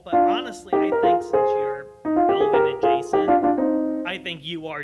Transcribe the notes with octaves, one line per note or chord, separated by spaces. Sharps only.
D4 F4
D#4 G4
A#4
F4 G#4
G#4 C5
D#4
F4
G4
G#4
G4 A#4
F4 G#4
D#4 G4
D4 F4
D4 F4
C4 D#4